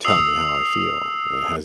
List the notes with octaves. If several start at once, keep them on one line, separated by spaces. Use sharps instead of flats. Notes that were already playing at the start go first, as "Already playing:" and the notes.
D#6 E6 C7 F7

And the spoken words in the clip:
tell me how I feel. It has